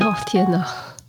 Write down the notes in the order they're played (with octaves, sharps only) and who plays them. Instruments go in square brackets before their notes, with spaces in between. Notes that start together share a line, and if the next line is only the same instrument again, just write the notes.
[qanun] G#5 [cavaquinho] D#6
[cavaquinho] F#4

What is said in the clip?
哦，天哪！